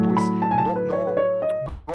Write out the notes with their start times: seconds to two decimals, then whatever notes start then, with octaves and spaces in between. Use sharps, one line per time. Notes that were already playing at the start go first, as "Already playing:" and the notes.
Already playing: A2 F#3 A3
0.17 B5
0.42 A5
0.51 G#5
0.58 A5
0.76 B4
0.92 C#5
1.07 B4
1.17 C#5
1.42 D#5